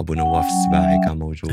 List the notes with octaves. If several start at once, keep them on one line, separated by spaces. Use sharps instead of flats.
F#5
C#4 G5
G5
F#3
C#4 E5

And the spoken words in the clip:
أبو نواف السباعي كان موجود.